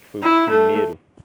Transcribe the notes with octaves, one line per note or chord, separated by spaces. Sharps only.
E4
A3